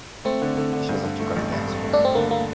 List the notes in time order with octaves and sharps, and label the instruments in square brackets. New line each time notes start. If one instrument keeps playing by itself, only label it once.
[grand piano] A3 [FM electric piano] C4
[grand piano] D3
D3
D3
G2
D3
A3
A1
G2
A3
A3
[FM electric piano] D4
[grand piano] A3
[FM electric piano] C4
[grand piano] D3 [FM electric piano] A#3
[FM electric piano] A#3